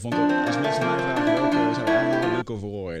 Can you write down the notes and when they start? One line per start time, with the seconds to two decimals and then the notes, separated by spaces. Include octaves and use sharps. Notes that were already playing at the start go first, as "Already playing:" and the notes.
0.12 F3 D4
0.29 C4
0.46 A#2 A#3
0.64 A3
0.81 F3 A#3
0.99 C4
1.16 A#2 D4
1.27 E4
1.37 D4
1.52 F3 D4
1.87 A2 E4
2.13 G4
2.22 F3 F4